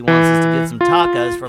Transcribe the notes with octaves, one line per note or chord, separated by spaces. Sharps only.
E3
F4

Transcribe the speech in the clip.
wants us to get some tacos for